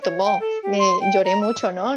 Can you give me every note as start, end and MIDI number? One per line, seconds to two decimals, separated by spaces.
0.01 0.19 73
0.24 0.37 79
0.40 0.58 69
0.62 0.75 67
0.78 0.96 84
1.00 1.17 79
1.24 1.38 82
1.41 1.65 88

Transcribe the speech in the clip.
tomó, me lloré mucho, ¿no?